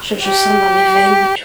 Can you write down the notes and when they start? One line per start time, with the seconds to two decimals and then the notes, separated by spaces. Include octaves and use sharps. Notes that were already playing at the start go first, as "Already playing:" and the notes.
0.24 G4